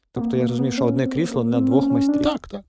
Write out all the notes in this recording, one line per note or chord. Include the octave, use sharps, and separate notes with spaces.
B3
A#3
A#3
B3
C#4
C4
A#3
A#3
C4
C#4
C#4
D4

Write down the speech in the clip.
Тобто я розумів, що одне крісло на двох майстрів. Так, так.